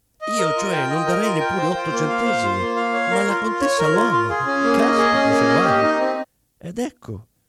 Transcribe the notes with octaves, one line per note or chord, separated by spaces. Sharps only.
D#5
A#4
F4
G5
D#5
A#4
F4
G5
C5
F4
A#3
F5
C5
F4
A#3
F5
C#5
A#4
F4
F4
C#5
A#4
F4
F4
G#4
C#4
A#3
D#5
G#4
C#4
A#3
D#5
G4
D#4
C4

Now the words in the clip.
Io, cioè, non darei neppure otto centesimi. Ma la contessa lo ama. Caspita se lo ama. Ed ecco,